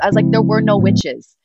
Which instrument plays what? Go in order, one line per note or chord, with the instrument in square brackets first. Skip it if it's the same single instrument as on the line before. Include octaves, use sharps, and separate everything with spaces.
[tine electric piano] C#3 F3 G#3 C4 E4
A2 F3 G#3 B3